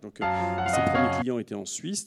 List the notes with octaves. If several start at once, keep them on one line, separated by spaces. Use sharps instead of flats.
F#2 F5 A5
F3
F#2 F#5
F5
C#3 D#5 F#5
F#2 C#5 F5